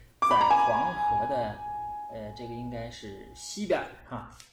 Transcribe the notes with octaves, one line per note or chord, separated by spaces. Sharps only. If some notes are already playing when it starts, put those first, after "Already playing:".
D6
B5
A#5
G#5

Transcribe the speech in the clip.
在黄河的呃，这个应该是西边哈，